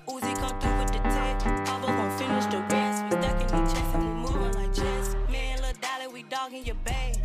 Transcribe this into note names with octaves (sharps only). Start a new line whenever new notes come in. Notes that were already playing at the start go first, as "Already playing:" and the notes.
G2
G2
G2
G2
G2
G#3
G#3
F3
E3
E3
G3
G3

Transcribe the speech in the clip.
Uzi come through with the tech. Pablo gon' finish the rest. We stacking these chests and we moving like chess. Me and Lil Dolly, we dogging your bae.